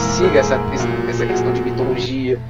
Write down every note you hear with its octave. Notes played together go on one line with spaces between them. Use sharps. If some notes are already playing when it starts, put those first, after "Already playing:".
Already playing: G#2 E3 A#3 A#4
G#2 E3 G#4
A#2 F#3
G#4
A#2 F#3 F#4
C#3 F#3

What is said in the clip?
siga essa, essa questão de mitologia,